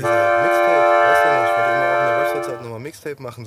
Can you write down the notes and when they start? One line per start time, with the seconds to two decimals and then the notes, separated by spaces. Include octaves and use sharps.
0.03 F4 A4 D5 G5